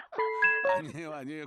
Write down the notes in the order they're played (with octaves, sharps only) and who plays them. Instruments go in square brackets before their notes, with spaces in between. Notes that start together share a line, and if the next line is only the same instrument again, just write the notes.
[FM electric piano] A4 B5 C7
[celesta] G#6 E7
[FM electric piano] C#5 A#5